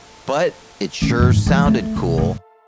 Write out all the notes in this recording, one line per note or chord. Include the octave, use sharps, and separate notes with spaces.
D#3 C#4
G#1 F2
F3 G#3
A3
C2
G2 A3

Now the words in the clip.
but it sure sounded cool.